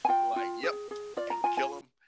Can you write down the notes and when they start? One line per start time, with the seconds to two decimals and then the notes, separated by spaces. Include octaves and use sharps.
0.05 G#5
0.08 F4 G5
0.36 F4
0.63 G#4
0.91 G#4
1.17 F4 D5
1.30 A#5
1.44 F4 G#5
1.57 G#5